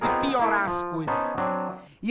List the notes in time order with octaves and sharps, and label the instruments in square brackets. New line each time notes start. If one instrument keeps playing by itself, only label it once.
[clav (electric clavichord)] B3 C4 D#4 F4 G#4 A#4
A#3 E4
F3
B3 C#4 D#4 C5 G#5 A5
F#3 C4 D4